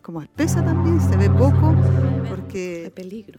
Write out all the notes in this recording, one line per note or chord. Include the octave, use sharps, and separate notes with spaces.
F#2 C3